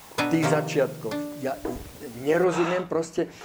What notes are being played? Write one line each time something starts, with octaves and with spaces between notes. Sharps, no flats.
B2 B3 D4 A4 G#5 A#5
C3 D#3 F3 A#3 G4
D4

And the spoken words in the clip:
tých začiatkoch. Ja nerozumiem proste